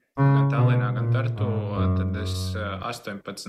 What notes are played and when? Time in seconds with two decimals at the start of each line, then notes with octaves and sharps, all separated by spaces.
0.18 C#3
0.57 B2
0.97 A#2
1.36 G#2
1.76 F#2
2.15 F#2